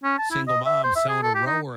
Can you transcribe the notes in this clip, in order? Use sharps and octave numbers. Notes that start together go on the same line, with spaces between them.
C#4
A5
E4
D#5
E5
C5
E5
G#4
A4
G4
D#4